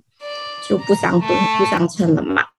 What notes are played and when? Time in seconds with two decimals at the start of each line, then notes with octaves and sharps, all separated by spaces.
0.22 D5
0.80 A#5
1.19 A3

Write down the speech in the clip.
就不相对不相称了嘛。